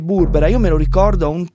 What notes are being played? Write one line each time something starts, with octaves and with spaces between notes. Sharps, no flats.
F1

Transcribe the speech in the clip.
burbera. Io me lo ricordo a un